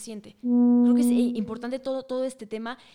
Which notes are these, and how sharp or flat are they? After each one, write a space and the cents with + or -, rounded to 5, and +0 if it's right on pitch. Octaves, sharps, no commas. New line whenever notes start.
B3 -35